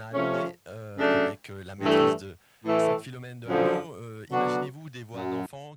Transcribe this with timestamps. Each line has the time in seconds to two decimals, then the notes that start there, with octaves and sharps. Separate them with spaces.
0.13 C3 F3 A3 C#4
0.97 C#3 F#3 A3 D4
1.81 G2 E3 A3
2.65 A2 E3 A3
3.48 F#2 D3 F3
4.31 D3 F#3 B3 D4 F#4
5.15 F#2